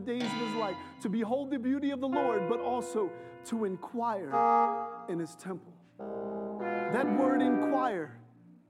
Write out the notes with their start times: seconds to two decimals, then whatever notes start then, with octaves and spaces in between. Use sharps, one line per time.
0.20 D#3 B3 F5 B5
2.12 F4 B4
4.32 A#3 G#4
5.99 C2 G#3
6.59 B2 F4
7.03 A#2 D4 F5 F#5
7.41 G4 D#5